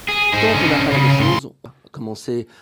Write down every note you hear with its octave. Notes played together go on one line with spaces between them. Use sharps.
G#4
D#4 C5
D3 C#4
C#3
A2 C6